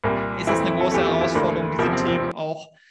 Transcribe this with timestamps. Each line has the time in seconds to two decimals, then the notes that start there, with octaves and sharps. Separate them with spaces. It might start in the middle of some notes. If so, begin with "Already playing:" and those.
0.04 C2 A#2 G3 A#3
0.47 F2 E3 A3 C4 E4
0.81 A4
0.91 E2 E3 A3 G4
1.07 F4
1.21 E4
1.34 D2 D3 A3 A#3 D4
1.79 E1 E2 C3 F3 A#3
1.93 C4
2.08 C4